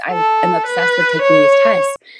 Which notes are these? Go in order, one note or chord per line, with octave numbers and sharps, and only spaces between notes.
A4
B4
C#5